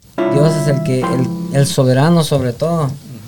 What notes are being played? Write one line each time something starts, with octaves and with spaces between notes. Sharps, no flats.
C2 D4 E4 F4 C#5
C#2 E3 F3 G5 C6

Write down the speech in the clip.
Dios es el que el, el soberano sobre todo.